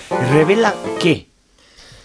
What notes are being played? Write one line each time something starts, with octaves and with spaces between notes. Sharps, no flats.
F3 G3 A4 B4
G#4 C5
A#3
D5
E4 A4
D#5